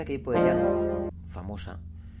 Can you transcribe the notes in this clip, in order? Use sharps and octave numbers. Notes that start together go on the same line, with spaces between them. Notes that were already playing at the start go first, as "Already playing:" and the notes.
Already playing: A#3
F3 G#3 D4 F4 C5 D#5
G3